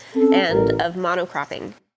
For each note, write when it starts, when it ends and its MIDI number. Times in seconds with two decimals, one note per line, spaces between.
0.15 0.39 60
0.15 0.39 61
0.15 0.39 69
0.50 0.75 33
0.50 0.75 70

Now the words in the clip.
and of monocropping.